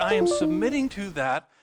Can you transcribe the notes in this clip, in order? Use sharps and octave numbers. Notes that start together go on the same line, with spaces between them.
E5
A4
F4
D5
D#4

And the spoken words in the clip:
I am submitting to that.